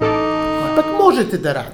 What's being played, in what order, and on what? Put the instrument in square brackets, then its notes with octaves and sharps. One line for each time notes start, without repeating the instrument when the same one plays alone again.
[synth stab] A1 A4 D6 [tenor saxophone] D#4